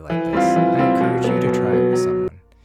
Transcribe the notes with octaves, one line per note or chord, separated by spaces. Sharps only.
E3
G3 C4 F4
E3
G3 C4 F4
B2
F#3 B3
B2
F#3 B3
F#3